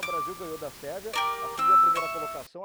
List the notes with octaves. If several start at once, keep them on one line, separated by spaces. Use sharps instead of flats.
D6
G4 A#4 D5
C4 E6
E5 C#6